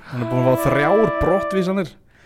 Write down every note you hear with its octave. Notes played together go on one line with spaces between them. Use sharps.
E4
D5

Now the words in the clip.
Hann er búin að fá þrjár brottvísanir.